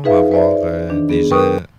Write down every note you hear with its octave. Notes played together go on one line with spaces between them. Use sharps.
D#4 F4 G#4 B4 E5 F5
B4 C5 D5 E5
D#3 D4
B3 G#4
A#4 B4 G5 C#6 D#6